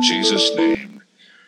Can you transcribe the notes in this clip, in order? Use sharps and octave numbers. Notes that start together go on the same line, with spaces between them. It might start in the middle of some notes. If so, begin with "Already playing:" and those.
Already playing: B3 A5
E4
A4
D5
E4 B4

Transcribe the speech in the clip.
Jesus' name.